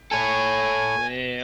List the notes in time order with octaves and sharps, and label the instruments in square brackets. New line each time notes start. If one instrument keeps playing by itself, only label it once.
[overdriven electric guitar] A4 C#5 [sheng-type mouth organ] G#5